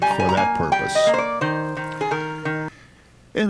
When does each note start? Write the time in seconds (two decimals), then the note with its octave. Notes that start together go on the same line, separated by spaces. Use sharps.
0.02 G3 G#5
0.11 A#5
0.20 G#5
0.29 A#5
0.37 A#3 G#5
0.72 G3 G5
0.95 D#5
1.07 A#3
1.14 C5
1.18 D5
1.41 D#3 C5
1.77 D#3
2.01 G#4
2.11 D#3 A#4
2.45 D#3